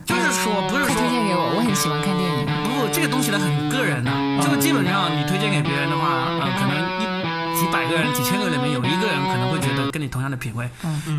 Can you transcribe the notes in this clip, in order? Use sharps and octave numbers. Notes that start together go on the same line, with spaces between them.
F#3
E3
D3
D3
C#3
D3
E3
F#3
G3
F#3
E3
B3
F#3
C#3